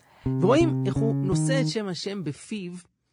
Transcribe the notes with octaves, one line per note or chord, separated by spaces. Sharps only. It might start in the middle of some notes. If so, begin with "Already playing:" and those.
C3
C3
C#3
D#3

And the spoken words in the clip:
ורואים איך הוא נושא את שם השם בפיו